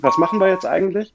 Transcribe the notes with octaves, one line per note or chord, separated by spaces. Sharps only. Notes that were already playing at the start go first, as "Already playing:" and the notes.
A#5 C#6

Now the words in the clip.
Was machen wir jetzt eigentlich?